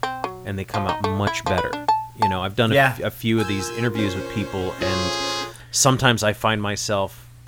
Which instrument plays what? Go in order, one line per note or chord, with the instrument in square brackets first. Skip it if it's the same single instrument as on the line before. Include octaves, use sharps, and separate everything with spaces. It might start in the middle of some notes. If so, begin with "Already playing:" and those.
[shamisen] C4
F#3
F3
D#4
A3
E4
F3
B4
D4
A5
A5
[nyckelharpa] F4 A#4 [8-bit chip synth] G#5 E6 G6
[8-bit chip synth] C#4 C5
[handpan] F4 C#5 [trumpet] G#4 [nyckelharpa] A4 C6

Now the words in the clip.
and they come out much better. You know, I've done a, Yeah. f- a few of these interviews with people, and sometimes I find myself